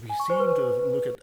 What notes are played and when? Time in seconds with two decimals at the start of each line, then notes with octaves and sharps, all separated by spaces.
0.10 G#5
0.20 C#6
0.30 C5
0.40 B4